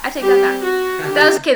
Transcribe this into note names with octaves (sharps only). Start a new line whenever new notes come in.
G3 C4 G4
F#4
D3 G4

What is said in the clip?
I take that back. That was okay.